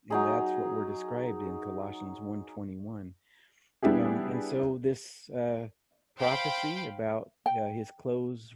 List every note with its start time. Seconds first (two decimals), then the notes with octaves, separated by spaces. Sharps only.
0.10 F#3 D#4 G#4
3.83 G3 B3 D4 E4 G4 G#4
6.19 C5 F5 G5 B5
7.46 G5